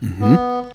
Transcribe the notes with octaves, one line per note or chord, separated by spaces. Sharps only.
B3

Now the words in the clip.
Mhm.